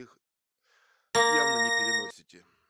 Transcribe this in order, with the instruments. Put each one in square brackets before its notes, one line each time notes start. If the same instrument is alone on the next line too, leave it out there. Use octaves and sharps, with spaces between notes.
[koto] A#3 [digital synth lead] A#6